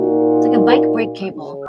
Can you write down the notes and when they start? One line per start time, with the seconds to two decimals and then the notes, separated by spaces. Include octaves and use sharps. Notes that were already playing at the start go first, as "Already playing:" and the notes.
Already playing: A#2 A#3 D#4 F#4
1.36 C#3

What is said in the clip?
It's like a bike brake cable.